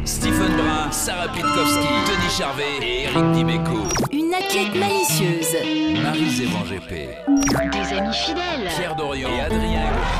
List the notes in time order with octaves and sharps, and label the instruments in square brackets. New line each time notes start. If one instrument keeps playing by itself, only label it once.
[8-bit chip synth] F#2 B3 [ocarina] D#4 [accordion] B4 C#5 D5
[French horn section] D4 [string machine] C6 [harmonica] E6 F6
[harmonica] F3 G3
[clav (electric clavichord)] E3
[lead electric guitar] G4
G#3
G#2
A5
D#3
B4
D#4
D#2
D#4
B3
F3
[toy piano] C#4
E5
C6
D5
[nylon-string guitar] A3